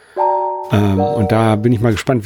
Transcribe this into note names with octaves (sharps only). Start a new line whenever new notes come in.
F#4 D5 G5 A5 A#5
A#4 D5 F#5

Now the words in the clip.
Ähm, und da bin ich mal gespannt,